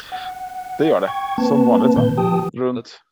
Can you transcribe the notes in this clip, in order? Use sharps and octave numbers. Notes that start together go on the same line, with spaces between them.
F#5
G5 C#6 G#6
A#3 C4 B4 A5
A#2 D#3 B4 G6
F3 G4 G5 A5 D#6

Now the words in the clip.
Det gör det som vanligt va? Runt